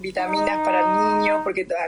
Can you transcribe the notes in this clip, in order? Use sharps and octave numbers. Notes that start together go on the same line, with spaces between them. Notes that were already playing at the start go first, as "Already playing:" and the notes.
D#4